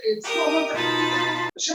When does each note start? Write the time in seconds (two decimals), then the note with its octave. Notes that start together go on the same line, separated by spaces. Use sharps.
0.24 G4 A#4 D#6
0.74 B2 D#4 F4 A5 B5 A6